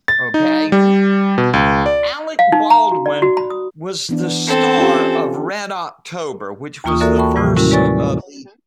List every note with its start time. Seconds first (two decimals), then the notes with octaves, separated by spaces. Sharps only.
0.08 A6
0.34 D#4
0.72 G3
1.38 B2
1.53 C#2
1.86 D5
2.39 F5
2.52 D#4
2.70 A#5
2.92 F#4
3.06 D5
3.22 F#4
3.37 B5
3.50 D#6
4.09 E3 B3 D4
4.47 C4 A4
4.78 C#4 F4 G4
6.84 D#2 E3 A#3 F4 C#6 D#6
7.00 A#3 F#4 A4 A#4 D5 E5
7.16 E5 G5 A5 B5 C#6
7.36 A2 C3 E3 F3 G3
7.57 G#3 C#4 E4 F#4 A#4
7.71 B4 D5 G#5 C#6 A6